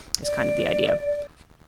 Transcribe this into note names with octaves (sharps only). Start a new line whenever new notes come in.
D5